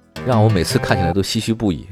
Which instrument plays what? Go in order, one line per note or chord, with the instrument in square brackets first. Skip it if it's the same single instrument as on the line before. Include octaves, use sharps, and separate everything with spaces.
[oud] D#2
A2
E3
C3
C3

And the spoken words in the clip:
让我每次看起来都唏嘘不已。